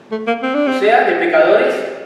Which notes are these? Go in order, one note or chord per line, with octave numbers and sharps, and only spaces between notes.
A3
A#3
C4
D4
C4